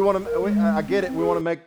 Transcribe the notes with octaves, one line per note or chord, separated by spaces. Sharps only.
A#4
G#3
C4
G#4